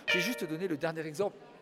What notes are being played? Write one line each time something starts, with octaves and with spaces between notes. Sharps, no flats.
A#4 D5 D#5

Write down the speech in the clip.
Je vais juste te donner le dernier exemple.